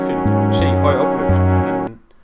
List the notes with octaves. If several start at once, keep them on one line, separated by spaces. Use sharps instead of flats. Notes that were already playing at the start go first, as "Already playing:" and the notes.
Already playing: D#3 F#3 C#4
G#2
F#2
F#2